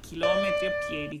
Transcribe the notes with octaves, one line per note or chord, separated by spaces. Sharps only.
D5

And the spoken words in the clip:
chilometri a piedi